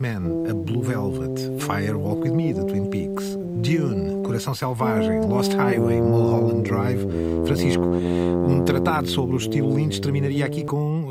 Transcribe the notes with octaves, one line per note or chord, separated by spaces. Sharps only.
E3
C3
D3
E3
G3
F3
G3
A3
G3
A#2
G2
E2
F2
F2
F2
A2
G2
D3